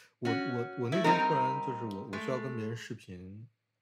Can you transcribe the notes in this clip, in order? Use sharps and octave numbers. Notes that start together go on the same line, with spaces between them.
C#4 F#4
A3 E4
G3 C4 D#4 A#4
G#3 A3